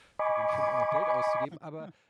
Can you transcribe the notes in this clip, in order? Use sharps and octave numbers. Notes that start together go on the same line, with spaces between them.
D#5 G#5 B5 C#6 D6